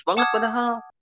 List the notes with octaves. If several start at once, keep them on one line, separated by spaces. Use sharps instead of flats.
F#5 A5 D6 D#6 F6 G#6